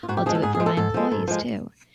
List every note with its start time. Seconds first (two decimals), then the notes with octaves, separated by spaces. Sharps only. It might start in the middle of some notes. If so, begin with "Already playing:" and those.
0.03 F4
0.08 G#2 F#4
0.17 G4
0.26 F3 G#4
0.29 G#3
0.35 A4
0.42 G#2 G#4
0.55 G#4
0.60 F3 G#3
0.66 A4
0.77 G#2 A4
0.94 F3 G#3
1.12 G#2
1.28 F3 G#3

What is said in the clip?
I'll do it for my employees too.